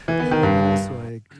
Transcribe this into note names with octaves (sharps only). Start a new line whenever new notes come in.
E3
B3
D#3
G2